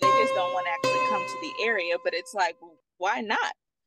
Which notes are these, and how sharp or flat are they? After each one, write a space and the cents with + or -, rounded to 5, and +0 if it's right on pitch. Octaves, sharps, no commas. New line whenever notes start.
C5 +35
C5 -30